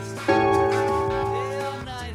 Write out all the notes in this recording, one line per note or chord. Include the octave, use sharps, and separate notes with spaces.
A2 G4 C#5 G#5 C#6